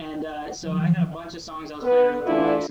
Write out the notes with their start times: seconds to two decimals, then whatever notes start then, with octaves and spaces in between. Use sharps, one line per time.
1.83 B3 B4
2.26 E3 A3 D4 E4 F4 D5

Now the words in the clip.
And uh, so I had a bunch of songs I was playing at open mics,